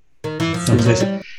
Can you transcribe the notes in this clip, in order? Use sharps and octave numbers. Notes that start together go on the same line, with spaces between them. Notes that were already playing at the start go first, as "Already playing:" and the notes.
D#3
E3
F3
F3
F#3
G3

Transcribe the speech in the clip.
Entonces,